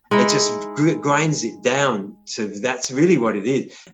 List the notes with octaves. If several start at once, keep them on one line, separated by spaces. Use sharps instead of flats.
G#3 D#4 E4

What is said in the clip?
It just gr- grinds it down to that's really what it is.